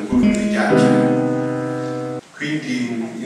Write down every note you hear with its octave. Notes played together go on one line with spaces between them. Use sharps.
B3
G#3
C3 D#3 B3